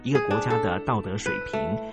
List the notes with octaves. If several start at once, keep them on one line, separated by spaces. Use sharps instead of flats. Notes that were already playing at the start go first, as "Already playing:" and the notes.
G#4
D4
A4
B4
A3